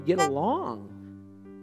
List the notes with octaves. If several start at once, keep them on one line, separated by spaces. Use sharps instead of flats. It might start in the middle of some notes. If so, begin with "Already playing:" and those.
G4